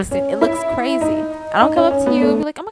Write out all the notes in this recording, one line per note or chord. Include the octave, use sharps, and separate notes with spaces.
C#4
E4
D#4
D#4
C#4
C#4
B3
A3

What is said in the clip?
extent it looks crazy i don't come up to you and be like oh my